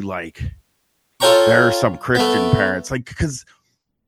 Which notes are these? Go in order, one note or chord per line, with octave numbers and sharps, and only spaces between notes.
F4 A4 C#5 G5 A#5 C#6
A3 B3